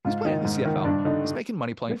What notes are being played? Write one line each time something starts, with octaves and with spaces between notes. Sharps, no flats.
G#2 F4
D#3 D#4
G#2
D#3
G2 D4
D3 D#4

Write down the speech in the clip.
He's playing in the CFL. He's making money playing Good.